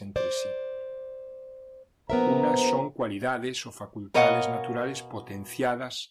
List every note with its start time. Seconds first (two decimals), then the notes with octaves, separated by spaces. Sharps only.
0.16 C5 D5
2.10 A#1 B3 A#4 C5 E5 A#5
4.14 B2 A#4 C#5 D#5 F5 F#5